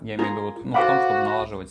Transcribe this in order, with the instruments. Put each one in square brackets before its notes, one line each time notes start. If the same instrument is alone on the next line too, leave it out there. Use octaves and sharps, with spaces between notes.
[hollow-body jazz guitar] F4 G#4 A#4
[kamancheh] F#4 [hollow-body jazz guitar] A4 C5 F#5 [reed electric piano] F5 B5 D6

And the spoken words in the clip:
я имею в виду, вот, ну, в том, чтобы налаживать